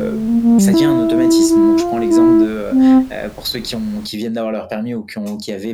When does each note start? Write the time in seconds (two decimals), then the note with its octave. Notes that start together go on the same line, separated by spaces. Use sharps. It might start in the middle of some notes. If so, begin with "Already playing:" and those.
Already playing: A3
0.28 A#3
0.43 A#3
0.58 G3
0.74 E4
1.49 E4
1.80 F4
2.11 E4
2.71 C4